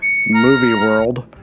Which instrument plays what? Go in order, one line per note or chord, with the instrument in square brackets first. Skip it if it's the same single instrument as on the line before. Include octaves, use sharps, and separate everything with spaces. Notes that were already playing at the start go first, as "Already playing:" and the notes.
[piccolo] C#7
[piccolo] A#5 [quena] F6
[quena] F6